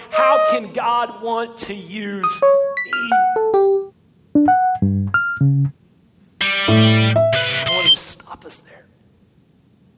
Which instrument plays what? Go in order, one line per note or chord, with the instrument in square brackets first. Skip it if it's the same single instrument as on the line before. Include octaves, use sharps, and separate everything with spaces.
[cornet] D#5
[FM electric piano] D#6
C#5
B6
F6
F#5
A4
G4
[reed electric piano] D4
F#5
G2
F6
C#3
[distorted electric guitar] G3
[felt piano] A2
E5
[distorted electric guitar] C3 B4
B1 C6